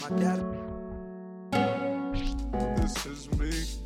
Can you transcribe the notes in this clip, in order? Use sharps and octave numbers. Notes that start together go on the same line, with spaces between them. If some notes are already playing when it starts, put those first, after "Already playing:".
F#3 A3
B3 C#4
B2 G#3 B3